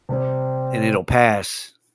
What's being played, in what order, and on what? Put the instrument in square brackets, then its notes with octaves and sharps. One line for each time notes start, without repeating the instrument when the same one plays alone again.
[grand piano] C3 G3 C4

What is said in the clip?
and it'll pass